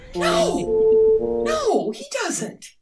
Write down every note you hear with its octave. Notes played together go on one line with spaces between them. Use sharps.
F3
A4
A#2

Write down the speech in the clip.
No, no, he doesn't.